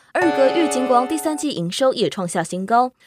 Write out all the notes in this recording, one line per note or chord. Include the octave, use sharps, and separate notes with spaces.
C#4 D4 G#4 A4 F#5 A5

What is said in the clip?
二哥玉晶光第三季营收也创下新高。